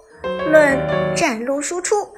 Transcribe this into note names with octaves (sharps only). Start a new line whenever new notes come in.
F#3 C5
C#5
D#3
D5
D#2 D5
D5
F#3 C#5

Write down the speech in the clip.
论战撸输出。